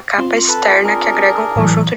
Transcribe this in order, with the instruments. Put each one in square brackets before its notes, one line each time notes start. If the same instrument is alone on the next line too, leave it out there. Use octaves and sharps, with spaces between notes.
[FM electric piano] C4 F4 C6
[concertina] A4 B4
D4 G#4 A#4
[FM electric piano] A2 E3 F#3